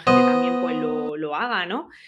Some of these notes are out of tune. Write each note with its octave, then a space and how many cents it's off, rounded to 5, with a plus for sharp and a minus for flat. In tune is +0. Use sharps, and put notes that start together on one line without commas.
B3 +0 C5 +0 D#5 +0